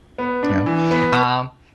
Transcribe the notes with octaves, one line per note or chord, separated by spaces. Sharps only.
B3
D4
E3
B3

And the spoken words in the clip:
No. A